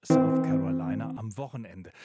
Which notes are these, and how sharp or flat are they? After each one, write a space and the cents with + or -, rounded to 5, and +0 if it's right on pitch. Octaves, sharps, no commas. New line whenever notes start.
E3 -45 C4 -15